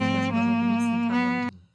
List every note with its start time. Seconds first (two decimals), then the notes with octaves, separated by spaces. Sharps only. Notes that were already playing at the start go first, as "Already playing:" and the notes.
Already playing: G#2 F3 A3 C4
0.31 A#3
1.11 B3